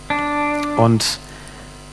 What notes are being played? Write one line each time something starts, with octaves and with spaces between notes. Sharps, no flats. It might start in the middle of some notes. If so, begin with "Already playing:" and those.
D4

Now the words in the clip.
Und